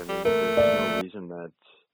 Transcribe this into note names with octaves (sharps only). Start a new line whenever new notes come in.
G3
A3 A#4
D5